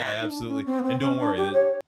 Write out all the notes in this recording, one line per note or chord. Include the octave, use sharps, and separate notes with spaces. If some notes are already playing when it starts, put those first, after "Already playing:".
D#4
D4
C#4
C4
B3
C4
C#4
D4
G4
C#5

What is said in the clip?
Yeah. absolutely. And don't worry,